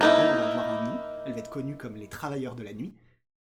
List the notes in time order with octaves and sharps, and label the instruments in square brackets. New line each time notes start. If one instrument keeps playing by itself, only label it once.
[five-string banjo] A#3 D#4 E4